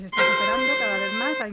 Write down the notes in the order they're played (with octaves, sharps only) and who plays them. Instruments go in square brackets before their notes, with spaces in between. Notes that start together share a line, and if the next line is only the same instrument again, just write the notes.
[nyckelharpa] C5 C6